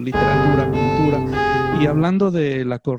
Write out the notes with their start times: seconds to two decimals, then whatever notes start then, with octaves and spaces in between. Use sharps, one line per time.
0.14 G1 G#4
0.33 C3
0.54 G1
0.73 G1 A4
0.94 G1
1.13 C3
1.33 F1 G#4
1.52 C3
1.72 D#3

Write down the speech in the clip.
literatura, pintura, y hablando de la,